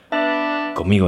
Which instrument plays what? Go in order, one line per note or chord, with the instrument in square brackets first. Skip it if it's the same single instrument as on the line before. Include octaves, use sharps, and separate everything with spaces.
[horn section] B3 D4 [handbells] E5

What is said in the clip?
Conmigo